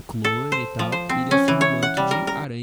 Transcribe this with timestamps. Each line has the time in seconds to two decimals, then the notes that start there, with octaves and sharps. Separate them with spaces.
0.24 A4
0.52 C5
0.79 F3
0.92 C5
1.09 C4
1.31 C#4
1.48 E3
1.61 C#5
1.83 F#5
1.97 G3
2.11 A#4
2.27 A#4